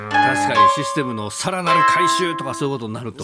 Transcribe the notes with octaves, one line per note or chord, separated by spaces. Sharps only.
D4 G#5
C#5 C6 D6
C4 E4 C5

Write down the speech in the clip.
確かにシステムのさらなる回収とかそういうことになると。